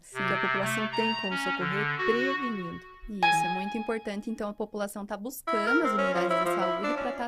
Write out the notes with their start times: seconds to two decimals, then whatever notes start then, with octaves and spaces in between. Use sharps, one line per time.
0.14 C3
0.62 A3
0.92 A#5
1.30 C#4
1.60 D3
1.98 F#4
3.23 G#5
5.48 E4
5.67 A#4
5.84 C4
5.98 C#4
6.14 F3
6.30 E4
6.45 F3
6.61 E4
6.84 D4
6.97 C#4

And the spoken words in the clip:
Sim. que a população tem como socorrer prevenindo. Isso, hum. é muito importante. Então, a população está buscando as unidades de saúde para estar tá